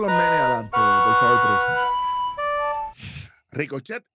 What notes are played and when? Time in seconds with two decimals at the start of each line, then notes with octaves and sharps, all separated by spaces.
0.08 B4 D#5 A#5
0.73 B4 F#5 C#6 F6
1.74 B5
2.38 D5
2.58 A5